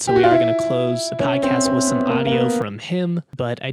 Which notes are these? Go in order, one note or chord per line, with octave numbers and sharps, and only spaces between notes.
G4
F#4
F4
E4
C#4
C4
C4
B3
A#3
A#3
B3